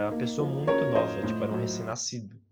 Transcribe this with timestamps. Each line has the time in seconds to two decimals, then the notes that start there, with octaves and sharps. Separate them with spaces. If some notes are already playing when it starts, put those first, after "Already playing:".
Already playing: D#4
0.11 A#3
0.40 F3
0.67 C#4 A#4 C#5
0.95 F3 C5 D#5
1.23 A2
1.51 F#3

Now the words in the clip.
Era uma pessoa muito nova. Tipo, era um recém-nascido.